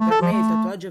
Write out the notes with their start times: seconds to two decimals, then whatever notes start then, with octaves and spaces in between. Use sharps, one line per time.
0.01 A3
0.11 A4
0.22 F3
0.32 A3